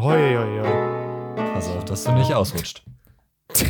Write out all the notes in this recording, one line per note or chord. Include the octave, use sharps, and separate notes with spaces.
B3 C#4 F#4
B2 G#3 B3 A4
A3 D4 D#5
D#4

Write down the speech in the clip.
Hoi, hoi, hoi. Pass auf, dass du nicht ausrutscht.